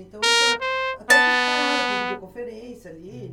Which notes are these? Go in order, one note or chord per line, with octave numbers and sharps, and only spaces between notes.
A#4
C5
B3 A5